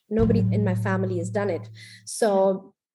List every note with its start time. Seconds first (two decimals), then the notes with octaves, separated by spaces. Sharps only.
0.19 A2 F#3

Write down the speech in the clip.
Nobody in my family has done it. So